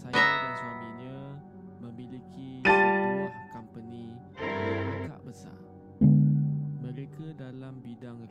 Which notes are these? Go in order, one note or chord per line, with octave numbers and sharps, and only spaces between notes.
B3 D#5 E5 A#5
G3 F4 G4 A5 A6 D#7
G2 C4 E4 A4 A#4 C5
D3 G#3 B3